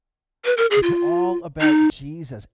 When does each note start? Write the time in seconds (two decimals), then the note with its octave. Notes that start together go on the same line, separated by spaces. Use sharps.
0.45 B4
0.57 A#4
0.71 G#4
0.83 F4
1.61 D#4